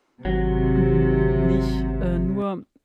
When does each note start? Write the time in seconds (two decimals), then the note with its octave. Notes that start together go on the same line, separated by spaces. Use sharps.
0.25 G#1 C3 F#3